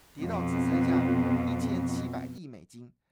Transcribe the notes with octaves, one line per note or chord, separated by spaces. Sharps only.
F2 B2